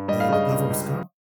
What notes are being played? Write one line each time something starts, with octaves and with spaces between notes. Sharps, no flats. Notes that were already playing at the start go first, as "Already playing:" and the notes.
Already playing: G2
G3 D#5
F5
C#3 D#5
C#2
C#2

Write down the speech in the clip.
dla wojska